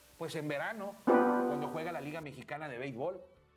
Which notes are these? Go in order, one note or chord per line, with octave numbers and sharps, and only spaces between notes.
B3 C4 D4 F4 G4 B4